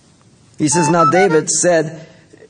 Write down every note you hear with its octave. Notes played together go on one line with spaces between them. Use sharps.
A5
E6
F#5
A#4